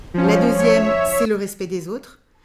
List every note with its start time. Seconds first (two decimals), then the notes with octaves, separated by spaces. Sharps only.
0.14 F3 C#4
0.59 C#5 E5